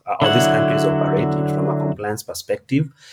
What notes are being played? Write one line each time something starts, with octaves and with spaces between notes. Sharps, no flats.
D3 F#3 E4 F#5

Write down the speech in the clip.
uh, or these countries operate in hmm from a compliance perspective.